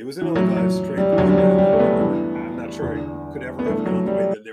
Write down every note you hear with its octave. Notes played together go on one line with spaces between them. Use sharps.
E3
A2 E3 F#3
F#3
G3
E3
E2 D3 F#3
G3
F#3
G3
A3
B3
G2 E3
E2
D3
B3
G2 E3 A3
F#3
G3